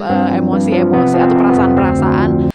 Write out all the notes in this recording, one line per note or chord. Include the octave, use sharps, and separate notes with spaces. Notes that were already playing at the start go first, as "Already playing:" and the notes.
G2 C4
F3
G2
F3
C3 B3
F3
C4
C3
B3
F2
D2 C4
D2
F3